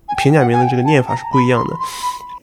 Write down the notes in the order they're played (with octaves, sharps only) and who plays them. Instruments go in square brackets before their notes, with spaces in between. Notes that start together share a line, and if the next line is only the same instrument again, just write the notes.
[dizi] G#5
G5
F#5
G#5
G5
A5
A#5
B5
C6
C6
B5